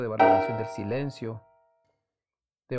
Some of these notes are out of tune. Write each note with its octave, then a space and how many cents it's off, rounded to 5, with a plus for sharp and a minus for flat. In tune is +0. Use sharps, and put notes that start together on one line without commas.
A#4 +5 E5 +0 G5 -20